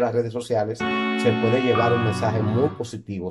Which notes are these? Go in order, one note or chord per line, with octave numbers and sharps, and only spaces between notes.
A3 C#4 F#4 A4
G2 B2 F#3 D6 D#6 F#6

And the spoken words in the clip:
las redes sociales se puede llevar un mensaje muy positivo.